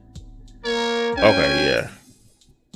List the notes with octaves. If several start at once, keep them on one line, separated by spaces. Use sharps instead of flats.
A#3 A#4 C#5
C#2 C#4 G5 G#5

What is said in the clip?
Okay, yeah.